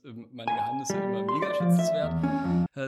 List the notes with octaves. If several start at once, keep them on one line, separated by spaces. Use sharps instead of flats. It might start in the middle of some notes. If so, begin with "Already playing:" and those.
G#5
G3
C6
D5
F3
E5
E2
C#4
F2